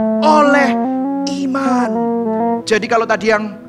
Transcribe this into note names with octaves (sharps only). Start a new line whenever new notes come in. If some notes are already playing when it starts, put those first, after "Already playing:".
Already playing: A3
C4
B3
A#3
C4
C#4
B3
A3
A#3
A3
A#3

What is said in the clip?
oleh iman. Jadi kalau tadi yang